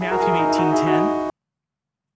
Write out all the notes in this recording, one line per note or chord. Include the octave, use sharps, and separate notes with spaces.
E4 G#4
F#4 A#4
E4 G#4
E4
D#4
E4
D#4 F#4
E4 G#4
D#4 F#4